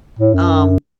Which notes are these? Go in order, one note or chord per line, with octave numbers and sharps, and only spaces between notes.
A2
F#2